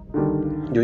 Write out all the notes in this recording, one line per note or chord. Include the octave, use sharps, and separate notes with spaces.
D3 D#3 G3